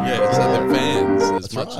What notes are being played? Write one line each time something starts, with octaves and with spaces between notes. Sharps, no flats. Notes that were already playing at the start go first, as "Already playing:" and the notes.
Already playing: C2
C5
C3 A#4
G4
G2 A#4
G4
G2
A#4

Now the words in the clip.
Yeah, it's like Yeah. they're fans as That's much right.